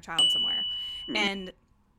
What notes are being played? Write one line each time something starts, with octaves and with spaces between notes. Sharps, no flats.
F#7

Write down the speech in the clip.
child somewhere mm-hmm. and